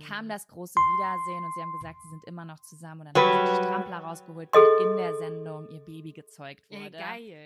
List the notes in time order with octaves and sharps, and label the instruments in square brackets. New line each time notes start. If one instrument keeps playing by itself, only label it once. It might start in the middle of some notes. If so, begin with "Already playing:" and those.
[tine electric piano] C6
[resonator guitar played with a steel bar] F#3 G3 B4
[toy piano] G#4 A4 D#5 C6